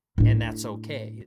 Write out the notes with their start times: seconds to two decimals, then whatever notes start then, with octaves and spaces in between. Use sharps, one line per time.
0.18 A2 D4